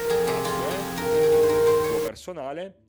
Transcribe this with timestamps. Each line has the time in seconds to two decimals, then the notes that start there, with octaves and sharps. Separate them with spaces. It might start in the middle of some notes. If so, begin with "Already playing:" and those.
Already playing: F3 A#4
0.10 F2 G#4
0.27 C3 G#4
0.44 F2 F4
0.62 F2
0.71 G#4
0.80 F3
0.96 G2 A#4
1.14 D#3
1.23 G#4
1.32 G2
1.43 C5
1.49 D#3 A#4
1.66 D#3 C5
1.84 C#5